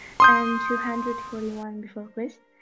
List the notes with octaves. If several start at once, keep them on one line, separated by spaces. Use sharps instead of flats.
C6 D#6 G6